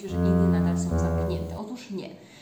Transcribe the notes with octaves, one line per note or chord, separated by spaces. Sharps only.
F2
E2